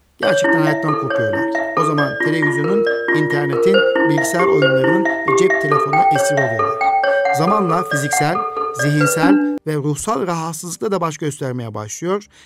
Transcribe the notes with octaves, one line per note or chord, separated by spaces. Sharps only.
C#5
E4
E5
A4
C#5
E4
E5
A4
D5
F4
F4
A#4
D5
F4
F4
A#4
C5
E4
E5
G4
C5
E4
E5
G4
E5
A4
G5
C#5
E5
A4
G5
C#5
F#5
A4
A4
D5
F#5
A4
A4
D5
B4
D4